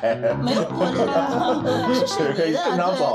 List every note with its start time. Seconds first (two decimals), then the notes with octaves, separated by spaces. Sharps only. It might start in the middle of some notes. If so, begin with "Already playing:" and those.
0.11 B2
0.30 C#2
0.48 A3
0.70 C2
0.93 F#2
1.08 C#4
1.33 C2
1.60 A1
1.84 B4
2.11 G4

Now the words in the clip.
没有玻璃的，是水泥的。